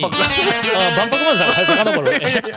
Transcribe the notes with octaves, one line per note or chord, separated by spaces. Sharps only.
D4
C#4
A3
A#3
A3
A#3
E4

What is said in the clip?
博。あ、万博までさ遡る。